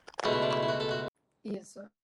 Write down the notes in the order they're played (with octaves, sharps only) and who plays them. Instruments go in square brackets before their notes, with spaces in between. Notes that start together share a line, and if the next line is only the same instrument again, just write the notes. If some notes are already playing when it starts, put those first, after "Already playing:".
[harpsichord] C#2 B2 A3 F#4
E4
D4
E4
E4
F#4
A4
F#4